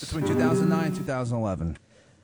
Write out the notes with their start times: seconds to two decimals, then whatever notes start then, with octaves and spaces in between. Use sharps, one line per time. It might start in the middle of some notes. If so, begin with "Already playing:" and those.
0.21 G2
0.29 B2
0.36 G3
0.44 C3
0.51 F#3